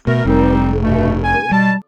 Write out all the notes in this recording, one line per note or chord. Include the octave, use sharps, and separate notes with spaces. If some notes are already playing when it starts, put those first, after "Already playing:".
B2 A3 A#4
F1 G3 C4 D#4
G2 B2 A3
G#5
B2 G3 A5